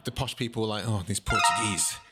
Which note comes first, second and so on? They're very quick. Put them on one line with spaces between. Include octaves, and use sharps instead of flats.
F5 E6 D#6 A#5